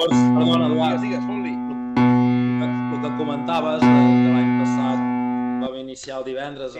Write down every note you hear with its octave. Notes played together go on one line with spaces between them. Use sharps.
B2
B2
B2